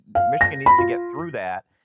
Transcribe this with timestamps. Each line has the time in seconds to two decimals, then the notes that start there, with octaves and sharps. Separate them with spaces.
0.15 F5
0.41 A#6
0.66 B5
0.78 F4